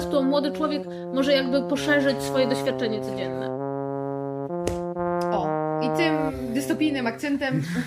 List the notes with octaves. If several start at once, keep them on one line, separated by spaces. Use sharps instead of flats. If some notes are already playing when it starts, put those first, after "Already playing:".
Already playing: F3
F#3
F3
C#3
C3
C#3
F3
F3
D#3
C3